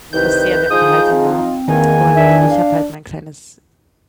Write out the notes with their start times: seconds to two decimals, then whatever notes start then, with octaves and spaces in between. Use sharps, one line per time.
0.13 C2 D#3 B4 G6
0.70 F3 D#4 F4 G#4 D#6
1.10 C4
1.68 E2 D#3 A#3 G#5
2.16 D4 E5
2.50 F5